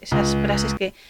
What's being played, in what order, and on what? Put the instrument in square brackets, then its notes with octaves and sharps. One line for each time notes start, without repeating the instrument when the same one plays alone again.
[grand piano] C#2